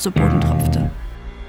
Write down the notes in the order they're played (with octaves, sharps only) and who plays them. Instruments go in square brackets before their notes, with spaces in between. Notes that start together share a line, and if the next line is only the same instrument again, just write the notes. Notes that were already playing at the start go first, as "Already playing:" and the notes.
[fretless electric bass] E1 D#2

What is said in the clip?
zu Boden tropfte.